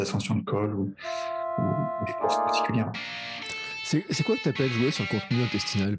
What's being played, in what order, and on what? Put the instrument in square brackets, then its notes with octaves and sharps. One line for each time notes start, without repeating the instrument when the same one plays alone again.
[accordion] F4 E5
A3 A#3 D#4 F4 G#4 D5
[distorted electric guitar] A#3 D4
A4
A4
A3 C#4
G3
D4 G#4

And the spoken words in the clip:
ascensions de col ou, ou des courses particulières. C'est quoi que tu appelles jouer sur le contenu intestinal?